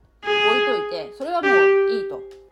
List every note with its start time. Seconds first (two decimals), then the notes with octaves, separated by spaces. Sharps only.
0.25 G#4
1.44 G4